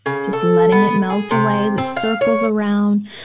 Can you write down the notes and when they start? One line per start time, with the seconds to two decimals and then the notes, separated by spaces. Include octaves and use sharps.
0.06 C#3
0.33 A4
0.72 B3
1.10 G#4
1.31 C3
1.78 C4
1.96 F5
2.21 C#5